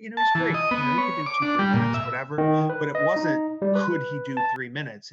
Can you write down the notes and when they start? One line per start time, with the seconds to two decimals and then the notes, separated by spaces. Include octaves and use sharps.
0.17 A5
0.35 E3
0.54 D#5
0.71 B3
0.98 C#5
1.26 D6
1.42 D4
1.59 G3
1.74 A#2
1.94 E5
2.38 D#3
2.70 B4
2.95 D#5
3.16 D#4
3.62 G3
3.75 B4
4.37 A5